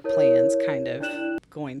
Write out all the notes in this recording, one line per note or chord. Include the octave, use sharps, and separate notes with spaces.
E4 A#4 C#5
D4 E4 D5 F#6 E7 F#7